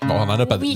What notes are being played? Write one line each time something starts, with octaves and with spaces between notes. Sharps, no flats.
C#3